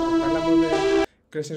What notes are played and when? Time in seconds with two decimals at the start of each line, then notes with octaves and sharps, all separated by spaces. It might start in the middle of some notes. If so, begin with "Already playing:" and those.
Already playing: E4
0.72 G4